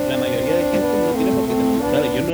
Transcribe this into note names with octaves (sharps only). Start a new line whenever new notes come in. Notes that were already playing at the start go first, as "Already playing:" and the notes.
Already playing: C4 D4
D4
B3
A3 C4
A3 C4
B3 D4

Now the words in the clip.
la mayoría de gente no tiene por qué tenerlas claras. Yo no,